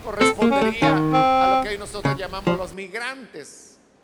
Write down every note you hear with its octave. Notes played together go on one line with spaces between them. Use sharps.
C4 A4
A#3
C#4
A3
D#3 C#4
C4
C#3
F3